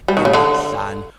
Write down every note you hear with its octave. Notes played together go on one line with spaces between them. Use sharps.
G3
D#3
C#3
D3